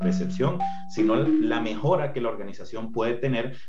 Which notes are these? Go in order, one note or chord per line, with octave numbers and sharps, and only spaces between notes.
F#3
G5
E4
D#4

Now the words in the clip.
recepción, sino la mejora que la organización puede tener.